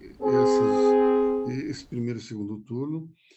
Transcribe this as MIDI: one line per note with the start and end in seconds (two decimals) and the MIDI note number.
0.21 1.55 60
0.21 1.55 68